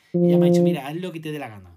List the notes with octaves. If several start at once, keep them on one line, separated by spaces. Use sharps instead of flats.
F3